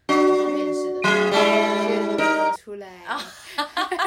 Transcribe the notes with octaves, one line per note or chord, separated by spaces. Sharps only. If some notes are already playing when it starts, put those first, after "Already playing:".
D4 F#4
F#3 G#4
G3 G#3 E4
D#4 A#4